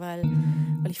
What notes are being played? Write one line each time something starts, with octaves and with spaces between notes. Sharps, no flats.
D3 D#3 A#3 B3